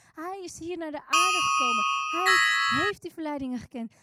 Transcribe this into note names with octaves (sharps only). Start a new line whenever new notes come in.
C#6 D#6 D#7 E7 G7
E6 G#6 A#6 B6